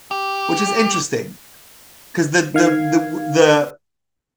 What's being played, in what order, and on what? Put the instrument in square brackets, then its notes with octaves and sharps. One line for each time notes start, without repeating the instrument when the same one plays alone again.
[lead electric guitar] G4
[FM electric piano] D#3 F5 G#6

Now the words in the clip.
which is interesting. Because the, the, the, the,